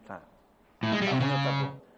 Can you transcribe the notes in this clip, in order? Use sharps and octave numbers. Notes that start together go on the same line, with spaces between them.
A2
G#3
G3
C3
C#3